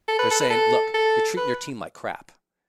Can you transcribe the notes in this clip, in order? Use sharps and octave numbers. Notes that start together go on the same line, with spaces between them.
A4
B4
A4
B4
A4
A4
B4